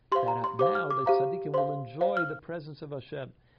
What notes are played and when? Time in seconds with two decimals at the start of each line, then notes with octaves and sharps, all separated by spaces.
0.12 G4 C5 F5 C6
0.28 A#5
0.44 C6
0.59 G4 C5 F5 D6
0.75 F6
0.90 D6
1.06 G4 C5 F5 A#5
1.54 C5 F5 C6
2.01 C5 F5
2.17 F6